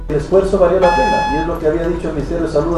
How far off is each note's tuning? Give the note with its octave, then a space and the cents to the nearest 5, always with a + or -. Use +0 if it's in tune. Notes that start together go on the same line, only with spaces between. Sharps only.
G#5 +45